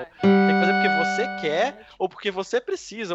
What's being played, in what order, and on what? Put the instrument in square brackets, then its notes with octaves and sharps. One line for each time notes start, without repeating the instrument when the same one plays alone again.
[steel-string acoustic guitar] G3 [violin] F#5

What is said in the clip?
Verdade. Tem que fazer porque você quer, ou porque você precisa.